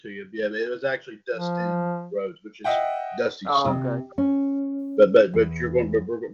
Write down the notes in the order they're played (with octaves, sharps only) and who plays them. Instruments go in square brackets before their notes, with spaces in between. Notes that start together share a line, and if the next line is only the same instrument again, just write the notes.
[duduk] F3
[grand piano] D#5 E5 F#5 G5
[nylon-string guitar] C3
C#4
E2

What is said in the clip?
to you. Yeah, it was actually Dustin Rhodes, which is Dusty's Oh, son. okay. But but but you're going. But, we're-